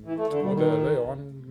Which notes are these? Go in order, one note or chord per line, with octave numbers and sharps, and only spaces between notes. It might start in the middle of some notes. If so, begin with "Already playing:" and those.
E3
A3
D3
G3
D#3